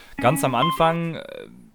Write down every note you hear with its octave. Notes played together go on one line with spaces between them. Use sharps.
C#4
C6
G4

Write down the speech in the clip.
ganz am Anfang, äh,